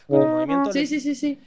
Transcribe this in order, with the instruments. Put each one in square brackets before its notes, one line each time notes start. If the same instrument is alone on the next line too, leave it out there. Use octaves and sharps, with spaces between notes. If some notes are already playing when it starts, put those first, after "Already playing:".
[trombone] C#3 [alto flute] D#4
[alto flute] C#4